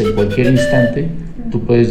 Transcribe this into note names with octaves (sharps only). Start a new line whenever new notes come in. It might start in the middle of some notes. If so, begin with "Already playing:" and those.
A4
B4
B4
C#5
D5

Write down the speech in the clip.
En cualquier instante tú puedes